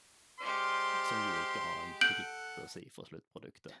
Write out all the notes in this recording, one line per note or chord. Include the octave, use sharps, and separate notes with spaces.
G#3 G4 C5 D5 C6 F6
A4 F#5 G6 D7 F#7